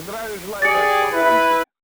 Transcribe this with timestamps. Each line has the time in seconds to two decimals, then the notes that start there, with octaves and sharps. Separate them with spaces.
0.62 G4 G#4 D5 A6 C#7
1.12 E4 B4